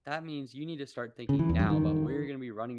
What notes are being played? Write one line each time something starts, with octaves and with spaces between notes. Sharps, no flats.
C#3
E3
E2
G2
D#3